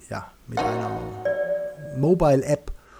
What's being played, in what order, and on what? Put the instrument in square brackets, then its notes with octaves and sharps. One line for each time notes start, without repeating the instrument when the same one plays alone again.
[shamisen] F#3 D#4 F#5
[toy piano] D5